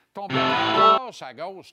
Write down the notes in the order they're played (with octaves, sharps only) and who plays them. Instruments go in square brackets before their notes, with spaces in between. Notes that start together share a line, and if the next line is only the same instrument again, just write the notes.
[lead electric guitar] C3 A3
A2 B4
[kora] G3 A3 [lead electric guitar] A4 E5